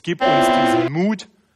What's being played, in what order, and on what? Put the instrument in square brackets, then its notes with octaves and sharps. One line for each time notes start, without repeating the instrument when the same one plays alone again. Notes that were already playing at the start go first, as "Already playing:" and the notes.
[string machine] B3 E4 F4 [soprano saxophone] C4 [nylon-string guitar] C#5 D5 E5